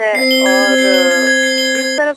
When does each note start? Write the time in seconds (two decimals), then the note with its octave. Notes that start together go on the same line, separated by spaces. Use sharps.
0.14 C4 C7
0.31 G7
0.46 G#6
0.63 C4 G#6
0.78 C7
0.94 G7
1.11 C4 G#6
1.27 G#6
1.43 C7
1.58 G7
1.75 G#6